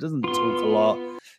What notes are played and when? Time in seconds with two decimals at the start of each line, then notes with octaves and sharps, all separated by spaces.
0.24 B3 F4 C6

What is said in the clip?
doesn't talk a lot